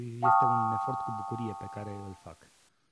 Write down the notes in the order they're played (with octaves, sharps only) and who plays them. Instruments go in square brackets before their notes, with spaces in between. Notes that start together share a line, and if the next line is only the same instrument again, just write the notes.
[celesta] F5 G5 A5 C#6 D#6 F6